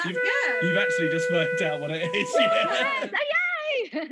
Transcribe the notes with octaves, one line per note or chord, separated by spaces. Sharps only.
B4
B4
E5